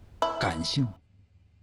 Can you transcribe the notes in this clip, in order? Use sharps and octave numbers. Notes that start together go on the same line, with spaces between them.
E4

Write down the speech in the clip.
感性、